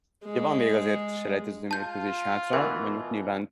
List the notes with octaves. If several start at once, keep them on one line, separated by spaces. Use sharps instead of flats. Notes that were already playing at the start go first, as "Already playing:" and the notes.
G#3
F4 A5 G6
B2 E3 A#4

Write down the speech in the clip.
Ugye van még azért selejtező mérkőzés hátra, mondjuk nyilván